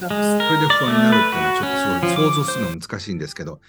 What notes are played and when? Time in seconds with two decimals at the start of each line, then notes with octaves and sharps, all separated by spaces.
0.11 G#3
0.40 A#4
0.70 D5
0.87 A3
1.12 B4
1.32 F#4
1.63 C#4
2.03 F3
2.16 D6
2.48 C5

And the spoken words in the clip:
それで不安になるっていうのはちょっとすごい想像するの難しいんですけど。